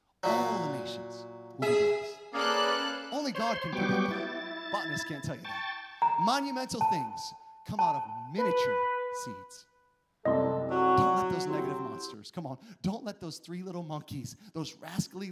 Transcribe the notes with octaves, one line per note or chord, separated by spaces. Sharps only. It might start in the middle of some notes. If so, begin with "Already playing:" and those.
A#2 F#3
G#4 E5
A#3 C#4 G#4 A4 B4 D5 F5 F#6
C5 C#5 C6
F#3 G3 B3 G5 C#6 D6
E4 A6
G5 A5 C#6 A6
A#5
A5
A5
B4
C2 F#2 A4 D5 D#5 C6
F#3 F#4
C4 E4 G4